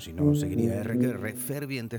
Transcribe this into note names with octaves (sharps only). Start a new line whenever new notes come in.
D3
A#2
B2